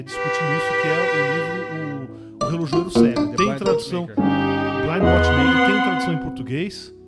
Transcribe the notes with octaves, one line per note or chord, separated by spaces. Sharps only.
G4 B4
D5
F4
A#2
D4
D6
A#4
G1 C#4 D#4 G4
E2 B3 D#5 F#5 C6
C4 B4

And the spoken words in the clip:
discutindo isso, que é o livro O, o Relojoeiro Cego. É, tem tradução. Blind Watchmaker, tem tradução em português